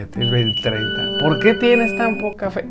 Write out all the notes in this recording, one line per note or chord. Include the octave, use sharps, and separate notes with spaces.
F#7
G3 F#6
G3 D#7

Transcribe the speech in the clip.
el 2030. ¿Por qué tienes tan poca fe?